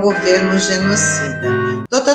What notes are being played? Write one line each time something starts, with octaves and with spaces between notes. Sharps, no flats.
G3 C4 E4 G#4 B4 G6
G2 D#3 C4 D#5 E5
A2 C3 F#4 A#5